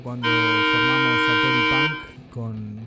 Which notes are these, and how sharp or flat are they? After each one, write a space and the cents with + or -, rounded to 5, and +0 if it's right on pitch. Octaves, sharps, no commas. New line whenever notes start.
D#4 +0 A#4 +0 C6 -45